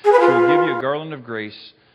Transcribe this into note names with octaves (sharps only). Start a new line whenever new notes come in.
G#4
B4
F4